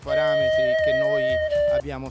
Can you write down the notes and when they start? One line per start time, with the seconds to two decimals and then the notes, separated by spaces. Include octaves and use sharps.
0.08 D#5
1.50 D5